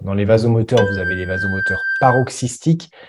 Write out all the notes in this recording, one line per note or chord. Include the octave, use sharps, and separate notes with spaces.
B4 G6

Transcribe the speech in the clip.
Dans les vasomoteurs, vous avez les vasomoteurs paroxystiques,